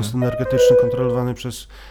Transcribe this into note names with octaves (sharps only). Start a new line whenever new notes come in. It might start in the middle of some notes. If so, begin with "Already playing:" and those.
D#5
C5
B4